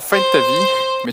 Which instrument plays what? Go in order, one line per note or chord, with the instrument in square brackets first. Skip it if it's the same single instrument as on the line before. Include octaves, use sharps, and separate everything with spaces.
[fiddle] C5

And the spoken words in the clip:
fin de ta vie, mais